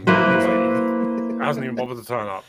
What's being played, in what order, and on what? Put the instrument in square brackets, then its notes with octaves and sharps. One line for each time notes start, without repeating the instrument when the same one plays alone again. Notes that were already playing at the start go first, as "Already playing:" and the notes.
[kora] A#3 E4 B4 C5